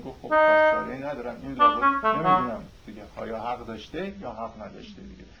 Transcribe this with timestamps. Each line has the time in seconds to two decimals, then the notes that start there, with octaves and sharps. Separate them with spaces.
0.31 D#4
1.60 D4
1.82 C#4
2.04 A3
2.25 F#3